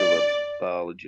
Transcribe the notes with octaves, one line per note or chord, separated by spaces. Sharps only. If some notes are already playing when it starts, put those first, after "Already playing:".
Already playing: D5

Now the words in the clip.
of a biology